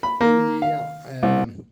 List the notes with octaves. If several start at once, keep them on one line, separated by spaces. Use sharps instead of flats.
B5
A#3
F5
C2